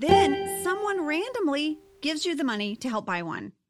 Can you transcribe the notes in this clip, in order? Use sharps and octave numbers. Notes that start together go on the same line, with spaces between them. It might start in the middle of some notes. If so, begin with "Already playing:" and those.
G4 G5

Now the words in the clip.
then someone randomly gives you the money to help buy one.